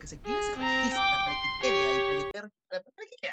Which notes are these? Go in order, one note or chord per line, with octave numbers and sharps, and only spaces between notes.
G#4
C4 A#5
G5 D6
C6
G4 C#5